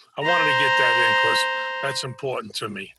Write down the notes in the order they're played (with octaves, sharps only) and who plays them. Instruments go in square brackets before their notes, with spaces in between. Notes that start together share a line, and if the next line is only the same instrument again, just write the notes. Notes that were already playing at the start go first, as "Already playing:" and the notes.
[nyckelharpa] C5 A#5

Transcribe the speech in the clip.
I wanted to get that in because that's important to me.